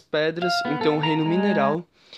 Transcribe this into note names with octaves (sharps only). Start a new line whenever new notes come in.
F5
B3
A4
A#5
G#3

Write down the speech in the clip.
pedras, então o reino mineral,